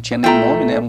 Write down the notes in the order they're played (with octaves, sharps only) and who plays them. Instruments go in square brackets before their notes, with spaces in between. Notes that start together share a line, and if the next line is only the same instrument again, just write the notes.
[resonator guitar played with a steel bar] A3 G5 [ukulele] E4 F4 A#5